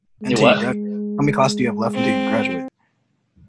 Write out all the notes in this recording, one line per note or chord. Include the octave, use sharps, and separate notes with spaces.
G#3
C4